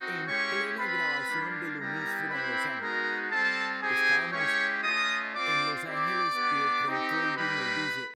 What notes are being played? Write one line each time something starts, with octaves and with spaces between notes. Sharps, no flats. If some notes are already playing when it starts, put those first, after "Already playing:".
Already playing: C4 D#4 F#4
G#3 C#4 E4 G4 C#5 C#6
C4 F4 B4 B5
G3 A#3 D4 F4
G3 B3 E4 G4 A#4 A#5
C4 E4 G4 B4 B5
G#3 B3 D#4 F#4 A#4 A#5
G3 C4 F4 A4 A5
C4 D#4 G4 G#4 G#5
G#3 C#4 E4 G4 C#5 C#6
A3 C#4 F4 D#5 D#6
C4 F4 D5 D6
C4 E4 G4 D5 D6
B3 D4 G4
C4 D#4 G4
G3 A#3 D#4 G4 B4 B5